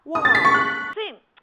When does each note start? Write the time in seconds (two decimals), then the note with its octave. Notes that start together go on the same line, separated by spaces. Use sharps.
0.15 D#6
0.25 A6
0.35 B6
0.45 C#6
0.54 F#6